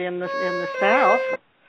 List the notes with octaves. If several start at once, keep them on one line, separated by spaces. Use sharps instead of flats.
C#5
C5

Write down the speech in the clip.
in the in the South,